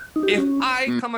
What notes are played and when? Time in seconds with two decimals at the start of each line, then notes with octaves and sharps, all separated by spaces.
0.16 D#4
0.23 G4
0.31 F#4
0.38 C#4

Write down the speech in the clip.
If I come Mhm.